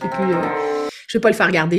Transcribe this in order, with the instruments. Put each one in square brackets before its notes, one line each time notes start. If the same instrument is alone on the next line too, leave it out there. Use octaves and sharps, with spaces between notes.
[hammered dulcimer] C3
C4
C4
D#3
D3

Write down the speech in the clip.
peux plus, je peux pas le faire garder.